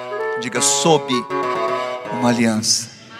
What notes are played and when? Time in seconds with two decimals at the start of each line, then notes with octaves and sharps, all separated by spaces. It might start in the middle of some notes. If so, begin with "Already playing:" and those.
Already playing: B2
0.11 G#4
0.19 A4
0.55 C#3
1.12 F#4
1.30 C#3 F#4
1.43 B2
1.55 A2
1.68 B2
2.05 G#2